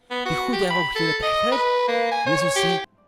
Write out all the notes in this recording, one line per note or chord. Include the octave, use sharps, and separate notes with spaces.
B3
F#4
G4
B5
A4
D#5
B4
A#3
G#5
C#5
G4